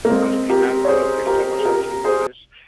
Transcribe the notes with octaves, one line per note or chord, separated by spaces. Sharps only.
A#3
G#3 C4
G4 A#4
C#5
G#4 C5
G4 A#4
G#4
G4 A#4
G#4 C5